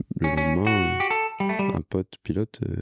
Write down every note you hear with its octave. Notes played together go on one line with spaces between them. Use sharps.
C#4
C#4
F#4
G4
A4
G3
A3
G3